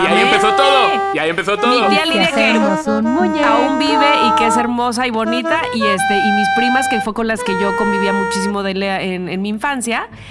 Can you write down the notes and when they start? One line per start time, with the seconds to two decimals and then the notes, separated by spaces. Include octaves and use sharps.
0.09 G4
1.57 G#4
1.81 G4
2.06 E4
2.31 C#4
2.49 D#4
2.61 C#4
2.68 D#4
2.85 C#4
3.04 D#4
5.25 E4
5.44 E4
5.62 B4
5.81 C#5
5.99 G5
7.38 B4
7.46 A#4